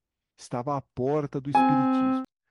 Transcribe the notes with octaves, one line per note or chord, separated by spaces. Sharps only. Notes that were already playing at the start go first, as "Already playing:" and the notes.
C4 G#5